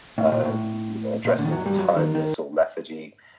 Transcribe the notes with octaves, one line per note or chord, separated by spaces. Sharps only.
A2
A#2
A2
A#2
D2 D3
D#3
F#2 F#3
G2 G3
F#2 F#3
D#2 D#3
D#3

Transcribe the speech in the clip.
uh, you know, addressing tiredness or lethargy,